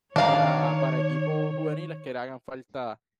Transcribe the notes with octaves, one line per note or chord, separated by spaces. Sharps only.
D#3 D4 C#5 F5 A#5